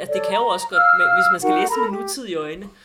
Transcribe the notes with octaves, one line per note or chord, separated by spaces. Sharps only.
A4 C#5 D5
A#5
F5 E6 F6
D#4 F#4 A#4 F#5
A4 A#4 A#5 B5
G4